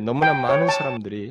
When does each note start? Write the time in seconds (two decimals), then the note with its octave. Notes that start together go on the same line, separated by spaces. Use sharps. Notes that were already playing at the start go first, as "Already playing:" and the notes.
0.22 G5
0.49 C#5
0.69 A5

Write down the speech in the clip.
너무나 많은 사람들이